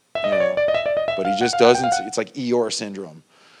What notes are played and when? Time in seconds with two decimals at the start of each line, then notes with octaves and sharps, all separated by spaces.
0.15 E5
0.24 D#5
0.32 D5
0.40 C#5
0.57 D5
0.68 D#5
0.74 E5
0.86 D5
0.97 D#5
1.08 E5
1.25 F5
1.41 F#5
1.53 F5
1.65 F#5
1.75 G5
1.84 F5
1.92 F#5